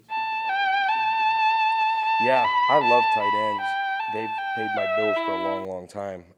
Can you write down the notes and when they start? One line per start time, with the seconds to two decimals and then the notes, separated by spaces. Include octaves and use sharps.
0.10 A5
0.49 G5
0.88 A5
2.05 A5
2.44 B5
2.83 A5
3.22 B5
3.61 G5
4.00 A5
4.38 G5
4.78 E5
5.17 E4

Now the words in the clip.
To speak about what you've seen from them. Yeah, I love tight ends. They've paid my bills for a long, long time.